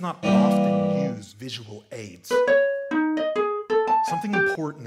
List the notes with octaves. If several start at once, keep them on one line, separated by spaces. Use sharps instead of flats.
E3 G3 A#3
B4
C#5
D#4
D#5
G#4
A4
A5
G#5
G4